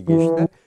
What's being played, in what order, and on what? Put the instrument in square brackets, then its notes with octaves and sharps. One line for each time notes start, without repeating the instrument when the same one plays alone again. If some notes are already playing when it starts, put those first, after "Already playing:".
[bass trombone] E3